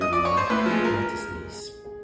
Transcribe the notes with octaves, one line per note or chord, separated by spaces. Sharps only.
D#5
D5
C#5
C5
A2 B4
F3 G#3
A#4